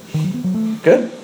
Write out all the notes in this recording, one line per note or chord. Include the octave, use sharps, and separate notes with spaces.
D#3
F#3
B3
F#3
A3